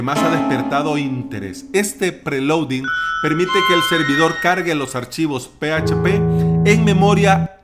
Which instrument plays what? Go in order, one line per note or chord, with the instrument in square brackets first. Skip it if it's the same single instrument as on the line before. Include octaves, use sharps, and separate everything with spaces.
[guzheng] A3 C4 C#4 D#4 F4
[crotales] E6 F#6
[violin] C6
A#6
[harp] E2 A2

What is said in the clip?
más ha despertado interés. Este preloading permite que el servidor cargue los archivos PHP en memoria